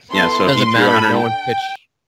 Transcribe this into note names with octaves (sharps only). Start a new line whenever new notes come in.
B3 E4 A4 C6
C6
D4 A4 B5
G5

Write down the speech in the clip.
Yeah. So if Doesn't he matter. 100 No one pitched